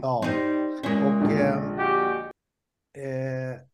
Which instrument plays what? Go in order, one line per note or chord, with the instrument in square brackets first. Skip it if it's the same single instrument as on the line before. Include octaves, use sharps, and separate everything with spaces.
[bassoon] G3 [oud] C4 D#4
[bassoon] A#2 [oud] G#3 E5 [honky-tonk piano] C#4
[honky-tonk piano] A#1 D3
[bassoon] G#3 [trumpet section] F#4 G4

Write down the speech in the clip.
Ja. Och eh, eh,